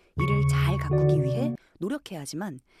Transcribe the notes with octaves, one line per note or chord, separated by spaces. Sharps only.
D#2 C#3 C#6 C#7
D3 F#4 D5
C3
A#3